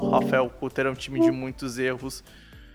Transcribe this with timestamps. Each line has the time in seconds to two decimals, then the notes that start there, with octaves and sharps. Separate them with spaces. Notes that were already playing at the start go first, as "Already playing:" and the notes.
Already playing: C#3 G3 A#3
1.16 E4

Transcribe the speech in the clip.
Rafael Cutter é um time de muitos erros